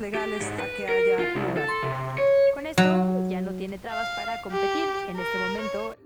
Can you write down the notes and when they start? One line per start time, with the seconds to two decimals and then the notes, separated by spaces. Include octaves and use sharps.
0.15 G4
0.40 G#2
0.58 B4
0.89 A#4
1.19 F4
1.35 C2
1.57 A4
1.83 C3
2.18 C#5
2.78 F#3
3.90 F5
4.52 G4
5.17 A#4
5.61 C#5